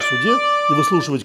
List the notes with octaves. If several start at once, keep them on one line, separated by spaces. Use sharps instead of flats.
D5
D6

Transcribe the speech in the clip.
в суде и выслушивать